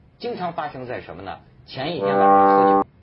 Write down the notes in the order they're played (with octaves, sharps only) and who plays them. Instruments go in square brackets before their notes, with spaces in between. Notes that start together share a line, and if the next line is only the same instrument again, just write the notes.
[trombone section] G2